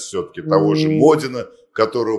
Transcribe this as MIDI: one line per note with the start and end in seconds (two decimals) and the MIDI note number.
0.45 1.19 51